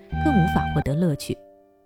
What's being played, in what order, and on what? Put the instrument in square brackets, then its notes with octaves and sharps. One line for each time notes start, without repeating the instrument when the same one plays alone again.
[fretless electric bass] D#2 [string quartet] G5